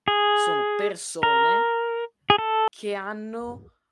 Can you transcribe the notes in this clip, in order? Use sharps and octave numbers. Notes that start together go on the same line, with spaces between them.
G#4
A#4
G#4
A4